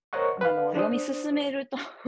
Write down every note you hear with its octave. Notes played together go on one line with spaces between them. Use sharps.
A#4 C5 C#5 D#5 F#5 C#6
B4 F5
D4 C5 D#6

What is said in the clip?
あの、はい、読み進めると